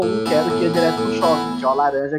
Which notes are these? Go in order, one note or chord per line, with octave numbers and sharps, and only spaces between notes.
A2
E3 B3 E4
A2
E3 B3 E4
A2
E3 B3 E4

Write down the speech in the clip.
um que era o que ia direto pro shopping, que é o laranja,